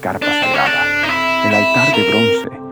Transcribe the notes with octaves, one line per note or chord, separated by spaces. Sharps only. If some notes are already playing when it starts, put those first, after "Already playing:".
D4
C4
C#4
D4
D#4
E4
E4
A#4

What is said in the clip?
carpa sagrada, el altar de bronce,